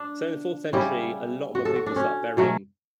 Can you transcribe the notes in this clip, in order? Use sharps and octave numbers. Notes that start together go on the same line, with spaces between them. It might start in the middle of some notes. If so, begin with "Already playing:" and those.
Already playing: D4
C#3 G3 C#4 E4
F#4
A4
F#4
D4
C#4
B2 F#3 A3 C#4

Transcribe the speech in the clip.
So in the fourth century, a lot more people start burying